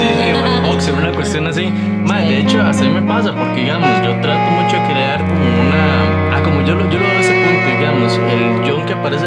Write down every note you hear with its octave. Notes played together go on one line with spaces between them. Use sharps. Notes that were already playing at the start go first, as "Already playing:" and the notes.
Already playing: F2 C#3 F3 A#3
G#2 F#3
C4
C4
D#4
A#2 F#3 D#4
F#4
G#4
F#2 D#3 F#3
A#2 F#3 F#4
A#2 F3